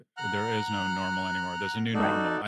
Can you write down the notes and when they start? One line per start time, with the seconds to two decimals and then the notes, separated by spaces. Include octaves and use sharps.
0.17 F#5 A#5 F6 F#6
1.94 D#4 F#4 A4 D5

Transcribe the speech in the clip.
there is no normal anymore. There's a new normal. Right.